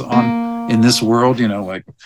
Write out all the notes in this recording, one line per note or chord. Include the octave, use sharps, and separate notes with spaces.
A#3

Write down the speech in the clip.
on in this world. You know, like